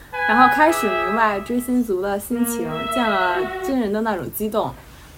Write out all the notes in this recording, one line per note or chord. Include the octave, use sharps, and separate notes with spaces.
B4 G#5
G4 G#4 E5
A#3
E5
F#4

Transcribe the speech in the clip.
然后开始明白追星族的心情，见了真人的那种激动。